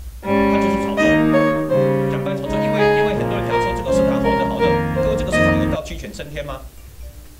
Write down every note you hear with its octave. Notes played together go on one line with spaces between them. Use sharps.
G#2 G3 C#4
D#2 D#3 A#3 D#4 D#5
C#5
C#3 G3 C#4 C5
C#3 G#3 D#4
G#4
A#2 F3 A#3
A#4
C3 F3 G#3 C#4 C5
A#4
F2 D#3 A#3 A#4
C5
F2 D#3 A#3 D#4 D#5